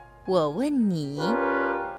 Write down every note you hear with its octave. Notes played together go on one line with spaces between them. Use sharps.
C#4 D4 F4 G4 A#4 B4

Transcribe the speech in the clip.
我问你。